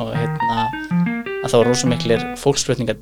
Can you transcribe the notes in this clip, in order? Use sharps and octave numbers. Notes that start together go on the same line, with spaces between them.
D#3
A#5
A5
D#4
F3
A#3
G4
B3
E3
B3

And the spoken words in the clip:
og hérna að það var rosa miklir fólksflutningar